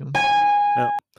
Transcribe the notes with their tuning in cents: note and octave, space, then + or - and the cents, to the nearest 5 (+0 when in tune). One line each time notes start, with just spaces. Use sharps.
G#5 -15